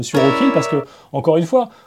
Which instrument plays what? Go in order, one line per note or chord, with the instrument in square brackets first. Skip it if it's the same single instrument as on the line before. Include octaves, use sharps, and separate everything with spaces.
[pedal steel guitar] C#4 E4 [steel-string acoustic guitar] A#4 D5 [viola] C#5 E5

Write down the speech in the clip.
sur O'Kill. Parce que, encore une fois,